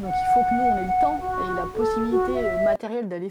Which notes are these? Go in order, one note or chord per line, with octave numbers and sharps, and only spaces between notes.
F#5
F#4
A4
F#4
E5